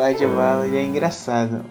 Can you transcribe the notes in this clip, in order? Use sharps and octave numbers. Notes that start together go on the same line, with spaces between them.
A4
A2 G3 C4 B4